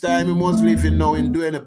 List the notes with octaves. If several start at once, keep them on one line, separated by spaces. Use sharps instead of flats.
C4
F3
F3
A3
E2
G#3
B3